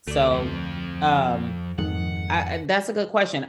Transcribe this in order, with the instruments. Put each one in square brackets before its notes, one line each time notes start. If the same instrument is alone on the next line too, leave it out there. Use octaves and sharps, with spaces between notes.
[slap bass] D2 [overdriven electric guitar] A3 D5
[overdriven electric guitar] F2 F3
[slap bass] F2 G#2 D#3 [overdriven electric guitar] F#5